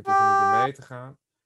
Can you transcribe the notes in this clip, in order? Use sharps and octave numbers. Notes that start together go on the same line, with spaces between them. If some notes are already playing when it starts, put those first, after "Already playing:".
G4